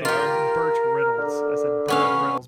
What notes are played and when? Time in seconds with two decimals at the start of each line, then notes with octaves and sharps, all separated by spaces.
0.05 F4 G4 A#4
1.18 D3
1.88 B3 C#4 F5